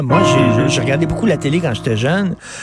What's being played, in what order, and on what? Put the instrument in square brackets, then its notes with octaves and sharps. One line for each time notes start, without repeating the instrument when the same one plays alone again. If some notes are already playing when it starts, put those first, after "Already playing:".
[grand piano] A1 D#4 F4 B5 C6 D#7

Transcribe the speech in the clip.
Moi, j'ai mm-hmm. regardé beaucoup la télé quand j'étais jeune.